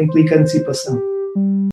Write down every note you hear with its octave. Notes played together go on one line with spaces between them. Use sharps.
C5
G4
G3